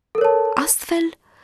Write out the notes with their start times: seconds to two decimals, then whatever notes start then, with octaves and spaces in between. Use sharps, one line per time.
0.15 A4
0.18 A#4
0.21 C#5
0.25 A5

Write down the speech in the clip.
Astfel,